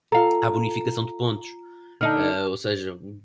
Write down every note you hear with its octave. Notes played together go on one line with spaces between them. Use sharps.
F4 A4 F5 A#5
D3 D#4 A5 F6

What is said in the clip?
à, bonificação de pontos. Uh, ou seja,